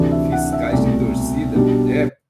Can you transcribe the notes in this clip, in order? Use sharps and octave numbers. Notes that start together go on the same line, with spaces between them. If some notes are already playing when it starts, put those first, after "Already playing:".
Already playing: D2 C3 E3 A3 D4 D5
E5
F#5
E5
C2 B2 A3 D5
B2 G3 D4